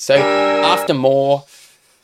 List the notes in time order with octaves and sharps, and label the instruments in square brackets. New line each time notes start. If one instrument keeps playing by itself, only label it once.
[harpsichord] G3 [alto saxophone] D4 [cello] A#4 [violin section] G#5 E6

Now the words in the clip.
So after Moore